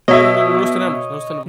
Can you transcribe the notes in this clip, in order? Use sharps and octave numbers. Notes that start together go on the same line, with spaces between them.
B2 C#5 D#5 E5